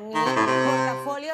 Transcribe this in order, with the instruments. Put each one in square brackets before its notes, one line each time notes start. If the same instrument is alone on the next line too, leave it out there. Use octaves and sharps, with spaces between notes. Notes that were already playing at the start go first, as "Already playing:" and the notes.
[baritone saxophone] D#3
C3
A2
C3